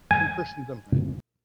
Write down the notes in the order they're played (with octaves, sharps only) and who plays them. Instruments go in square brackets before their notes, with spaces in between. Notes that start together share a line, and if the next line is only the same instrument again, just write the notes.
[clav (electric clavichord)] G#5